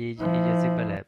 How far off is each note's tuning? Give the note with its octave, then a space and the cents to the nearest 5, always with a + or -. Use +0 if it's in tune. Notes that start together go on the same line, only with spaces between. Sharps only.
F3 -20 E4 -40